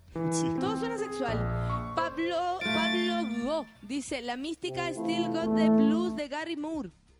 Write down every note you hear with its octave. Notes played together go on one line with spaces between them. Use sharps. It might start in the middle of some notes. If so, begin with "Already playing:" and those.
E3
C4
G#4
A#1
C#6
C5
A3 F4 A6 D7
C3
C3 E3 A3 E4 F4
E2 A3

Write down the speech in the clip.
Sí. Todo suena sexual. Pablo, Pablo Go dice, la mística Still Got the Blues de Gary Moore.